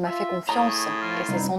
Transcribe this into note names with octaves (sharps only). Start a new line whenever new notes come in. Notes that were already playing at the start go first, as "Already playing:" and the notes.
F4 E5
A2 G#4 C#5 A#5
F3 F4
C2 F#2 D#4 E4